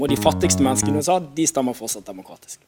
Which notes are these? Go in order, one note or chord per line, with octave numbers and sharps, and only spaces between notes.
A#2
G#2
F#2
F#2
G#2
G#2